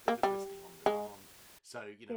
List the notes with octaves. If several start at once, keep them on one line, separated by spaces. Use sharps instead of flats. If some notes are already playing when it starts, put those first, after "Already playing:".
A#3
G3
G#3